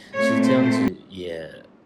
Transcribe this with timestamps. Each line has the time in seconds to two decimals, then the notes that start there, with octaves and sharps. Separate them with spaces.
0.14 A#2 A3 C4 C#5
0.45 C5